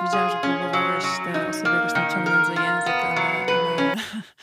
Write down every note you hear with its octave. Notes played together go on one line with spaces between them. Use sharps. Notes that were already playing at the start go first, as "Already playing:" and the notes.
Already playing: F4
G#4
C#4
F#3
F#3
D#4
A#3
D#3
A#4
F4
B3
F#3
B4
C#4